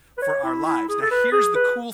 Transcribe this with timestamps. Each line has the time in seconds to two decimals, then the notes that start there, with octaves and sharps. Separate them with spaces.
0.18 B4
0.22 C#5
0.44 E4
0.66 E4
0.89 G#4
1.01 A4
1.11 B4
1.32 G#4
1.55 B4